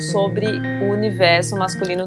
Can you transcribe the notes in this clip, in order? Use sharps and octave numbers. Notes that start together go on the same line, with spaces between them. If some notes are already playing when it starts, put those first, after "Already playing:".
Already playing: D#3 A#6
F3
A#2
C4 G6
C4 A#6
A#2
A#2
D#3
D#3
F3 G6
A#6
A#3 G6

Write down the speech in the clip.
sobre o universo masculino